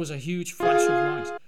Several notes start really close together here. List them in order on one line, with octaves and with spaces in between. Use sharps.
F4 G#4 F5